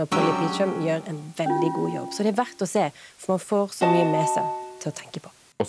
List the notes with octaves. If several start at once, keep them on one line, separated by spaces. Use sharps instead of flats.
F#3 G#3 C#4 D4 G4 G5 E6
C#4 F4
F#4 D#5 A5